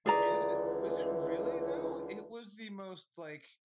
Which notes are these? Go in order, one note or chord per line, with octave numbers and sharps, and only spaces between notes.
C#2 D3 E3 G#4 D5 A#5